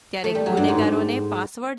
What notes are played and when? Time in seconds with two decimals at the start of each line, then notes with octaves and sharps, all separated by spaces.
0.24 A3
0.35 G3
0.46 F#3
0.57 G2
0.68 G#2